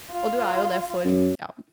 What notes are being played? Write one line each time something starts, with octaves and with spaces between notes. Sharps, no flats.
F4
F#2